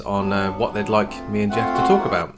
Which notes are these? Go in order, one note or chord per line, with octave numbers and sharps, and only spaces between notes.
F#3 B3 D4
F#3 B3 D4
A3 C4 F4
A3 C4 F4 F#5
F5
F#4 F#5
A#3 D#4 F#4